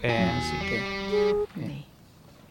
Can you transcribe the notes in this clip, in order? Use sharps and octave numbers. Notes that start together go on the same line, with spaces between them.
F#4 G#5
G3
G#4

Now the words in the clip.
예, 음. 할수 있게. 네.